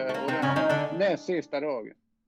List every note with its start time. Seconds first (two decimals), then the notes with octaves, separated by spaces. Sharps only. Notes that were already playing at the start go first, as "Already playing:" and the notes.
Already playing: D#3 G#3
0.09 A3
0.14 A#3
0.28 C3 C4
0.42 C#3 C#4
0.56 D#3 D#4
0.69 D3 D4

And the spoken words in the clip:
Eh, och den Ja. näst sista dagen.